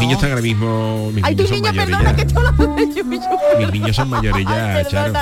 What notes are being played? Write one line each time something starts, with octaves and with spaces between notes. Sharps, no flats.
C#2
D4
B3
F#5
D5